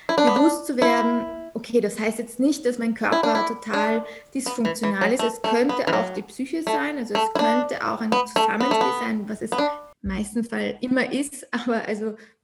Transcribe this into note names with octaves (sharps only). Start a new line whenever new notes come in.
E4
D4
B3
D4
E4
E4
D4
E4
D4
B3
E3
E3
F#3
A3
A3
B3
E3
F#3
A3
A3
E4
D4
B3
A3
B3
A3
B3
B3
D4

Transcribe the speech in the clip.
bewusst zu werden, okay, das heißt jetzt nicht, dass mein Körper total dysfunktional ist. Es könnte auch die Psyche sein, also es könnte auch ein Zusammenspiel sein, was es im meisten Fall immer ist, aber also